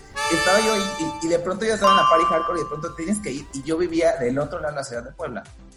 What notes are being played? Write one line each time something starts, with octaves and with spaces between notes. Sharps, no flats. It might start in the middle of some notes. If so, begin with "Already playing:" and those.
A4 D5 A5
C6 D6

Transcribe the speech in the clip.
estaba yo y, y, de pronto ya estaba en la party hardcore y de pronto tienes que ir. Y yo vivía del otro lado de la ciudad de Puebla.